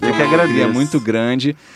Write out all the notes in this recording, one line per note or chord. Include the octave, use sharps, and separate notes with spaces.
G#4
E4
F4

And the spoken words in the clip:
Foi Eu uma alegria agradeço. muito grande